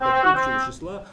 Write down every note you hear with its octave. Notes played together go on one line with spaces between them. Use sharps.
C4
C4
F#4
C4